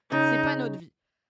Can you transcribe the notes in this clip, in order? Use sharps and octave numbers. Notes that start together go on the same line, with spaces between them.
C#3 D#4